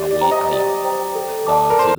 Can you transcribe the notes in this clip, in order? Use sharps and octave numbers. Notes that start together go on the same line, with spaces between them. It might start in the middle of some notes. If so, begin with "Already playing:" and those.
Already playing: G4 D5
D5
C5 G5 A#5
D#5
G4 D5
C5 G5 A#5
A4
D5 A5 D6
A#4
A4 C5